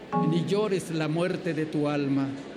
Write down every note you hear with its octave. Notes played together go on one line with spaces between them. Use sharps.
E3 F#3 B3 G#4 G#5 C#6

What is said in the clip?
ni llores la muerte de tu alma.